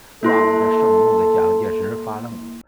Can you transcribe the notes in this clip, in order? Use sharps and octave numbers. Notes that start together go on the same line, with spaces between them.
A#3 E4 A4 C6